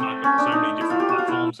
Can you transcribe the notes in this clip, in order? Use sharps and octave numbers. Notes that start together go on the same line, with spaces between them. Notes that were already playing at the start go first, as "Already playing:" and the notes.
Already playing: A3 C4
C#4
D4
D#4
E4
F4
G4
F#4
F4
E4